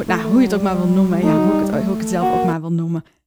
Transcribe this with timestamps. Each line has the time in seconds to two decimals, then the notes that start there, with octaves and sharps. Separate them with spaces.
0.08 A3
0.24 A3
0.36 G3
0.47 F#3
0.58 G3
0.74 G3
1.11 G3
1.23 A3 D#4
1.38 F#3
1.49 G3
1.63 G3
1.72 A3
2.21 A#3 F#4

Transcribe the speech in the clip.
Nou, hoe je het ook maar wil noemen. Ja, hoe ik het, hoe ik het zelf ook maar wil noemen.